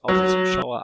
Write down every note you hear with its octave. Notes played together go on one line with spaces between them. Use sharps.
F#3